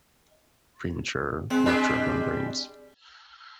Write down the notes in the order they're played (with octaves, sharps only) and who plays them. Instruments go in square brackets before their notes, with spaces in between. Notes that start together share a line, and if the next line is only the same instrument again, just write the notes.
[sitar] G#3 [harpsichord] C4
[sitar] G3 G#3 D4